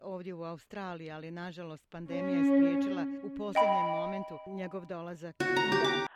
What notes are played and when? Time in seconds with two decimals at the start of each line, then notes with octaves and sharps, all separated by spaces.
2.09 C#4
3.55 D#5 G5 B5
5.40 F#4
5.56 A#5
5.72 G4
5.84 D6